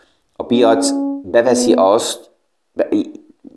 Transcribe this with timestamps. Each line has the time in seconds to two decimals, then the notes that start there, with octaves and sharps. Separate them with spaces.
0.53 C#4
1.48 B3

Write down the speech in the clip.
a piac beveszi azt,